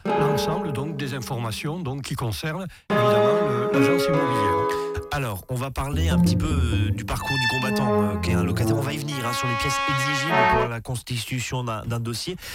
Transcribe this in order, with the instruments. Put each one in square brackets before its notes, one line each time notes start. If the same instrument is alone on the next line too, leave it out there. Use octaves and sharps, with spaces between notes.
[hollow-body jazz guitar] G3 A3 G#4
[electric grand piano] G3 G#4 D#5 [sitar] G#3
[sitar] C#4 [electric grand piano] G#4
[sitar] E3
[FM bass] E2
F3
G2
E2
G2
[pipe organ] A5
G#3
F2
A2
[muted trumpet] C#4
[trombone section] F#3 A3 [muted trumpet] D#4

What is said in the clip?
l'ensemble donc des informations donc qui concernent évidemment l'agence immobilière. Alors, on va parler un petit peu du parcours du combattant qui est un locataire. On va y venir hein, sur les pièces exigibles pour la constitution d'un dossier